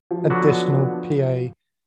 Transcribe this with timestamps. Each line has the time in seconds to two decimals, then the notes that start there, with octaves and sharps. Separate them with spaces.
0.11 F3
0.30 D3 F#3 B3 D4 F#4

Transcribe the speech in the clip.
additional PA